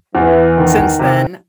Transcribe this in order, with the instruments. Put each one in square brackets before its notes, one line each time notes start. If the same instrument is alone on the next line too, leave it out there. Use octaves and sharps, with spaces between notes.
[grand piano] E2 [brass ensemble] E3
[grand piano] D#3
C3